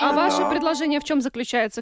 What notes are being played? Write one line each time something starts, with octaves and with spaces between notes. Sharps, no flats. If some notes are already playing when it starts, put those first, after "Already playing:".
Already playing: D4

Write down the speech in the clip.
А ваше да. предложение в чем заключается?